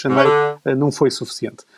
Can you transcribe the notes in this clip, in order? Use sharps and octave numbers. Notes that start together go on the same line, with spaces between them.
G#2
C#4
D3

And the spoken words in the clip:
janeiro, eh, não foi suficiente.